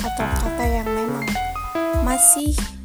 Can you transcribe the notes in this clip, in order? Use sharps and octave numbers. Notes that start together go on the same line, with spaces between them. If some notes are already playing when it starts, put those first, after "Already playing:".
F#5
C2
E4
B6
A4
C#3
C7
F#5
D#6
E4
F5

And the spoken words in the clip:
atau kata yang memang masih